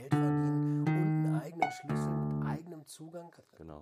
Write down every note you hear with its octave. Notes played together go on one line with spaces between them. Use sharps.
D3
D#3
F#5
D2